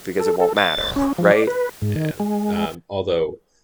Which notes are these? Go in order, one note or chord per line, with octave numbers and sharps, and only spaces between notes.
A4
A4
A6
C#4
F3
D5
B4
G#2
D#3
G#3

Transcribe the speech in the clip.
because it won't matter, right? Yeah. Um, although,